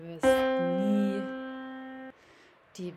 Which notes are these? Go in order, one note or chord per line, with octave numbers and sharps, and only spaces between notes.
C4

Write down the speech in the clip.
wirst nie die